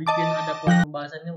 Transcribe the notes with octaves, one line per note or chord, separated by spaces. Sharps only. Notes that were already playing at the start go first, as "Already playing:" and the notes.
D#5 A5 D6
F3 G5 F#6 A#6